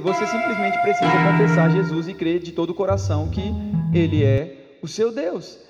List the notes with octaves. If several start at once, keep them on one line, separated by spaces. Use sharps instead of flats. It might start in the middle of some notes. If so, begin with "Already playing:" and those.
E4 F5
B2 D3 E3 E4 A#4 F#5
G2
E2
G#3
E3
G2
A2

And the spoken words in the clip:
Você simplesmente precisa confessar Jesus e crer de todo o coração que Ele é o seu Deus.